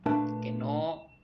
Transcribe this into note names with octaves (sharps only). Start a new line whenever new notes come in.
A#2 A3 D4 B4 A5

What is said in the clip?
que no,